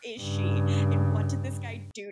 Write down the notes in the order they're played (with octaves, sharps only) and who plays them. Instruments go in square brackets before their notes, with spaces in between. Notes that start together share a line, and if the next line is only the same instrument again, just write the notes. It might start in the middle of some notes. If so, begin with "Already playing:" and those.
[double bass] G2 C#3